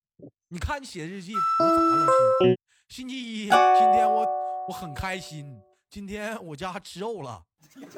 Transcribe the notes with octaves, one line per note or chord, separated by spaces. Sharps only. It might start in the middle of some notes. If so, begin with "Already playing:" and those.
E6
E4
C5
B2 F#3
F#4 D5 F#5 G#5